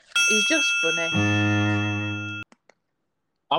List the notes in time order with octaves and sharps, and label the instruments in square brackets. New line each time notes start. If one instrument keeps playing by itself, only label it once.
[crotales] F6 E7
[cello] G#2